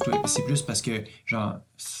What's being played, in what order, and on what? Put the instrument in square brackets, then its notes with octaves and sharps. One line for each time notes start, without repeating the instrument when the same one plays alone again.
[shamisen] C#5
G#4
D4
B4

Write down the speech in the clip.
tout épais. C'est plus parce que, genre,